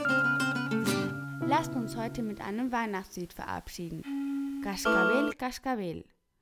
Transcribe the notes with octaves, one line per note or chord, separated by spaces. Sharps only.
C#3 F6
B2 E4
C#4
A3 E4 B4 D6 F6